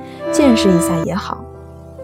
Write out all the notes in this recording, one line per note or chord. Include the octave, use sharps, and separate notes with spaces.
E4 D5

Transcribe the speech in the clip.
见识一下也好。